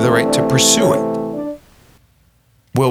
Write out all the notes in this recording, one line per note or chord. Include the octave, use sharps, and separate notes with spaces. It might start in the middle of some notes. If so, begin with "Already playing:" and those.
Already playing: C3 E3 A3 C4
D4 D5
C#4 C#5
D4 D5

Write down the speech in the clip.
the right to pursue it. Will